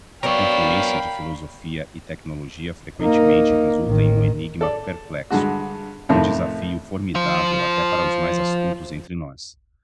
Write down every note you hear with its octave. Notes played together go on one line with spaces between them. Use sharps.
F#3 B3 D4 A#4 C#5 F5 G5 B5
A#3 D#4
A1 D#3
A4 D5
G2 D3 G#3 F#4
F2 A2 C3 D#3 F3
F4 C5